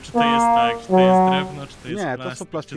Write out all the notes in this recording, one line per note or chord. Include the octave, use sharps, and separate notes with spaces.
A#3
F#3